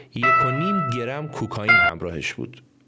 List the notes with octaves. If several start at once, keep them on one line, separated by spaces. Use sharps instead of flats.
E5
F5